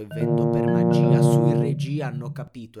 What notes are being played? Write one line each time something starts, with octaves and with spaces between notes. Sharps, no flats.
D#3
A#2 D3
F3
D3
C#3
D3